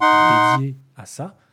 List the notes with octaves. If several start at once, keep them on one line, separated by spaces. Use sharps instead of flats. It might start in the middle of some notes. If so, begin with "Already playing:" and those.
D#4 F#5 C6